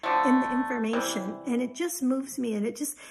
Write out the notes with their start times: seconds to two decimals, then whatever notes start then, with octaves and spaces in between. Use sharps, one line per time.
0.03 D3 F3 A3
0.93 C3 E3 G3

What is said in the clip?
in the information and it just moves me and it just,